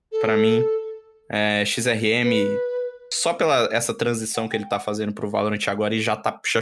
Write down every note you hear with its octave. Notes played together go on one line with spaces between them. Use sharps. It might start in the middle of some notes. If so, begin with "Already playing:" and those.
A4
B4
F#5
G5
F#5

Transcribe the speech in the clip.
Pra mim, é, XRM, só pela essa transição que ele tá fazendo pro Valorant agora, e já, tá, já